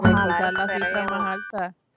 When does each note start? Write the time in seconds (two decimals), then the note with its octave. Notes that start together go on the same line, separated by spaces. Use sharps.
0.04 A1 G2 F#3 A3 F#6
0.17 G6
0.30 A6
0.43 F#6
0.55 F#6
0.68 A6
0.82 G6
0.94 F#6
1.07 D6
1.20 D6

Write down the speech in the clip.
que quizás la cifra más alta.